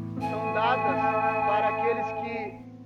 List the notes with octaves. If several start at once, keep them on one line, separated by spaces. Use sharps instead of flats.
A3 G#5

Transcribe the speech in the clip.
são dadas para aqueles que